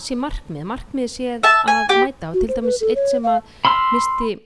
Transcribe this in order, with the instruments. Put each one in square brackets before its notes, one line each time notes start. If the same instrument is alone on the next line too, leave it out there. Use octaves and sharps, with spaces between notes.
[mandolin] E5 A5
G#5
G4
[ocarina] F#4
C5
B4
A4
C#5
F5
[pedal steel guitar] B5 C6 E6 F6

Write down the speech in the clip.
sé markmið. Markmið sé að mæta. Og til dæmis eitt sem að misti